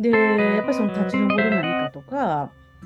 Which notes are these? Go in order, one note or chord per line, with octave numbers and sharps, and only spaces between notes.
C4 A4 C5
F#3 B4 D#5
C4
F#3
C4
D#5
F#3 C5 E5
E5
C4 D#5 F#5